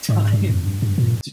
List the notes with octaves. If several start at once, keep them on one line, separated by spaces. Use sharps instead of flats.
G#2
G2
F2
G2
G2
A#2